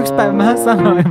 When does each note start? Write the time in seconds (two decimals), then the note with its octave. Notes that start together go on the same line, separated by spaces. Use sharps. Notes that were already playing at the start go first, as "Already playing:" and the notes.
Already playing: C#3
0.32 A#2
0.79 F3 F4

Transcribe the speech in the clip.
yksi päivä mä sanoin,